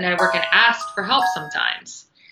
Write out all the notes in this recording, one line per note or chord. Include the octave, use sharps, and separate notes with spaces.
E5 G#5 A#5 C6 D6 F#6
D#6
F#5 A#5 G#6